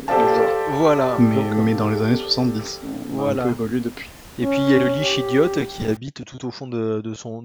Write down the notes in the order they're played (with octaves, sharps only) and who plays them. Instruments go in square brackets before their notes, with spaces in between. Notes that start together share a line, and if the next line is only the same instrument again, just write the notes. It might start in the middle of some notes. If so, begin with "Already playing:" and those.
[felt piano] G4 A4 C5 D5 F5 A5
[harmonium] C#4
G4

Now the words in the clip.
les, joueurs. Voilà. Mais, euh, mais, dans les années 70, on a un peu évolué depuis. Et puis il y a le liche idiote qui habite tout au fond de, son,